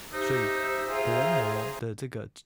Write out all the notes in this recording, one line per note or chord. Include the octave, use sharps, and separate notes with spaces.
D#4 G4 C5 E5
F4 G#4 E5 A#5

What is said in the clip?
所以。薄膜的这个